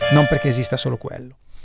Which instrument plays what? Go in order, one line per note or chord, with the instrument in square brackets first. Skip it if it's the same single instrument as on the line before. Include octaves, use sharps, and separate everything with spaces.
[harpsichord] D5 F5 G#5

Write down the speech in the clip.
non perché esista solo quello.